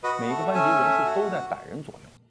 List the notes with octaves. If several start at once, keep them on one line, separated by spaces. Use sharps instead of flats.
F#4 B4 D#5
A3
C#4 E5 G#5
A3
F#4